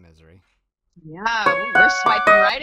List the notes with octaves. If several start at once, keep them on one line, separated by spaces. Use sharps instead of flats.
C#5
F#5
D6
D#5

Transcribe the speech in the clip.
misery. Yeah, we're swiping right